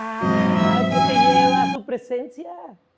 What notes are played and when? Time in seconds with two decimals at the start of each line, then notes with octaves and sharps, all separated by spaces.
0.20 G#2 F#3 C4 F#4 D#5
0.55 G#2 F#3 C4 F#4 E5
0.91 F#3 C#4 F#4 G#5
1.26 F#3 C#4 F#4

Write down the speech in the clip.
Que te lleva a su presencia.